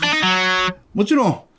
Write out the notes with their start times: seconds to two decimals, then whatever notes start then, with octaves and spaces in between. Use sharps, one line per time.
0.03 D4
0.13 D#4
0.23 F#3